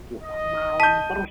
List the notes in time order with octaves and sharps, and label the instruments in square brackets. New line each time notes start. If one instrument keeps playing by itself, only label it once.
[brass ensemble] D#5
[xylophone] A5 B6 [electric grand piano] G6 D#7